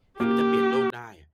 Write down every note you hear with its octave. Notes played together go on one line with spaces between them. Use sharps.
A#3 G4